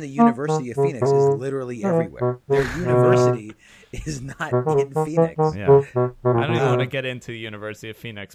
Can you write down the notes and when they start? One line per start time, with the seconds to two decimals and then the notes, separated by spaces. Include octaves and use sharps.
0.19 A#3
0.48 D#3
0.77 C#3
1.02 B2
1.05 C#3
1.83 G3
1.91 E3
2.21 B2
2.50 C#3
2.79 B2
4.52 B2
4.66 D#3
4.74 C#3
4.96 D#3
5.17 E3
5.38 D#3
5.68 C#3
5.96 B2
6.25 B2
6.33 A#2
6.48 A#2
6.59 C#3
6.69 B2